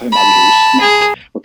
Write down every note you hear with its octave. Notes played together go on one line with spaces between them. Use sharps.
A5 B5
G#4